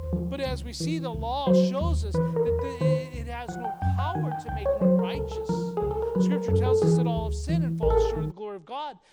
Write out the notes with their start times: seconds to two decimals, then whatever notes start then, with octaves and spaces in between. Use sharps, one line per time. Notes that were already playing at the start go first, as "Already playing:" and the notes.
Already playing: D#2 C5
0.13 F3
0.46 C#2
0.80 E3
1.14 C#2
1.47 F#3 C5
1.81 D#2
2.14 E3 B4
2.36 A#4
2.47 E2
2.59 B4
2.81 D#3 C5
3.14 C#2
3.48 F3 F#5
3.64 G5
3.82 F#2 G5
3.99 F#5
4.15 D#3 G#5
4.31 G5
4.48 C#2 G5
4.66 C#5
4.81 F#3 C5
4.99 A#4
5.15 C#2 A4
5.31 A4
5.49 F3 A#4
5.77 C#2 G#4
5.91 A4
6.02 A#4
6.15 F#3 B4
6.32 A#4
6.48 F#2 A4
6.66 A4
6.82 E3 G#4
7.16 D2
7.49 E3
7.83 A1 A#4
7.90 A4
7.97 G#4
8.05 A4
8.16 D#3